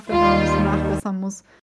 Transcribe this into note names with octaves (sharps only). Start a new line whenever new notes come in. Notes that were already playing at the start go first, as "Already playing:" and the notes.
D#2 D#3 G3 F4